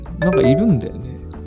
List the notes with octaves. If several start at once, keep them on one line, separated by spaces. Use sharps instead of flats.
D5
G4
E5